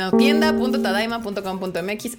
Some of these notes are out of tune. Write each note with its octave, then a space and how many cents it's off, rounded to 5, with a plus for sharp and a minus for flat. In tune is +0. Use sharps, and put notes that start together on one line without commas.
A#3 -40 G4 +20